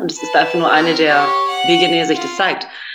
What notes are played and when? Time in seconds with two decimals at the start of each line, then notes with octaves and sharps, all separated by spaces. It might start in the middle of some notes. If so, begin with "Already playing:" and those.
0.16 B4 A5
0.75 C4 A#4
1.06 G4 C#5
1.47 F#5
2.15 F4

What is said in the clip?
Und es ist einfach nur eine der Wege, in der sich das zeigt.